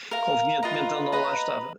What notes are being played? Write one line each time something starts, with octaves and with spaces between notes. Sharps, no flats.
A#4 F5 A#5
F4 B4 D#5 A#5
B4 D#5 A#5